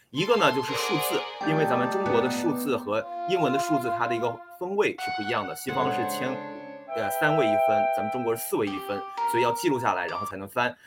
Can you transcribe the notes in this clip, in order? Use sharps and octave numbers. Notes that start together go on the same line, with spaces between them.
A4 C6
G#4 A#4 C5 D5 F#5
F3 G3 A3 D#4 D5 G5 A5 G6
B3
F4
F#5
C#3 G#3 D4 A4 C5 C#5 F#5
B4 E5 G5
G4
A#4
D6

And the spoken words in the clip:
一个呢就是数字，因为咱们中国的数字和英文的数字它的一个分位是不一样的，西方是千呃三位一分，咱们中国是四位一分，所以要记录下来然后才能翻。